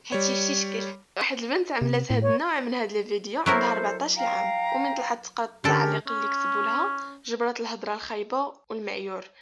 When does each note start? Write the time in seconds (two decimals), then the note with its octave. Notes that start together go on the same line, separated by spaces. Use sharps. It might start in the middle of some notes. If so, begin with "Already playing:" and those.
0.12 G3 C#5
1.82 C3
2.10 A2
2.22 C#5
3.46 F#3 E4 A4 A#4 C5
4.16 F5 G5 A#5
5.64 D3 C#4 G4 A4 A#4
6.08 C#4